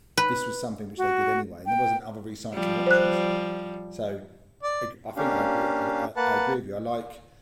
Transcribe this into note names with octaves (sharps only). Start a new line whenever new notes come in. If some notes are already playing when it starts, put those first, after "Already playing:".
B4
F#4
G5
F3 G3
C5 F#6
D5
A#3 C#4 D4 G4 F5
A#3 B4 F#5 A5